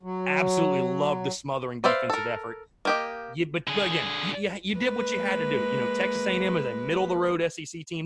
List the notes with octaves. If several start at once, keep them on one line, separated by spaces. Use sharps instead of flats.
F#3
B4 C5 D5 E5 F5
A4 A#4
A#3 G4 D#5
D3 G#4
G#3 A#3 B4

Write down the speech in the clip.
Absolutely love the smothering defensive effort. You, but, but again, you, you, you did what you had to do. You know, Texas A&M is a middle of the road SEC team.